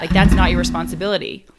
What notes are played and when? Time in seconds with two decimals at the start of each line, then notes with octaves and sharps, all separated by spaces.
0.10 F#3
0.17 E3
0.24 G#3
0.31 C4
0.38 B3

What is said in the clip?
Like that's not your responsibility.